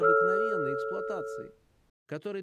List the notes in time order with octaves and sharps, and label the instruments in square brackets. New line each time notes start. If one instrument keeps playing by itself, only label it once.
[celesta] A4 C#5 E6 F6